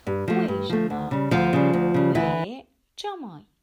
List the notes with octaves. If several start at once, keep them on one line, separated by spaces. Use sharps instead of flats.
G2
F3 A3
G2
F3 A3
D2
C#3 G3
D2 F3 F4
C#3 G3
D2
C#3 G3
D2 E3 E4